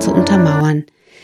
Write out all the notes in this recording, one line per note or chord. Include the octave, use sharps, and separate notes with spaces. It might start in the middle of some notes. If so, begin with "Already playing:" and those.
Already playing: F#2 E3 A3 C#4 E4
D4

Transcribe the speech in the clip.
zu untermauern.